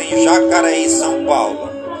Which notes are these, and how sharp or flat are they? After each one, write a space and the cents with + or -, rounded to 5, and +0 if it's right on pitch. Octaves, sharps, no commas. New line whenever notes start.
E4 +0 C#5 +0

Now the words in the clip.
em Jacareí, São Paulo.